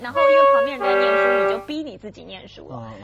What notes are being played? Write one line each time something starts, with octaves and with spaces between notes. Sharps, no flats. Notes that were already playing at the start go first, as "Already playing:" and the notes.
C#5
G3 C#4 G4